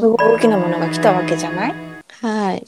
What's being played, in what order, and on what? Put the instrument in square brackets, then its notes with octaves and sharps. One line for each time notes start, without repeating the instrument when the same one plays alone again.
[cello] E3 [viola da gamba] D#4 F#4 G#4 [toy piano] D5 B5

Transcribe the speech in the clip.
すごい大きなものが来たわけじゃない？はい。